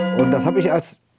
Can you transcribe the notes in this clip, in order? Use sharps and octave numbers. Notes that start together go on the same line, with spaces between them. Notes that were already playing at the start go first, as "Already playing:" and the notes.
Already playing: F#3 C5
C4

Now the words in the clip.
Und das habe ich als